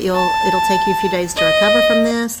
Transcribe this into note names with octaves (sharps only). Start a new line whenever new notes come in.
A5
D#5